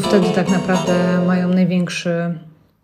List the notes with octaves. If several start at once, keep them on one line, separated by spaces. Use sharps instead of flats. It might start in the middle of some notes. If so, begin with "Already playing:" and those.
A#1 G#2 F3 E4 D5
G#2 D3 A3
E2 C#5 A#5
D#3 A#3 E4 G4 A#5
C2 A2 A#5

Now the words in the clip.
wtedy tak naprawdę mają największy